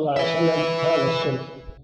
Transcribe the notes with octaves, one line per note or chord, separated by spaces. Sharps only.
B4 E5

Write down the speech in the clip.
الله عليه وسلم هذا الصلح